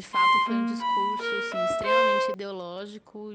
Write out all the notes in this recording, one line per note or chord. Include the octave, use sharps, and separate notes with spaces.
C6
A#3
B5
A#4
E5
C5